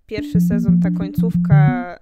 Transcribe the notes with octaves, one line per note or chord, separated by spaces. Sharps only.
D4
F3
A#3
F3
D4
D4
F3
F3
D3
B3